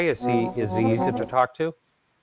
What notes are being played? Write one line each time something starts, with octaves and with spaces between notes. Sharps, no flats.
B2 B3
F#3
B2
F#3
A2 C4
F#3 C4
A2 B3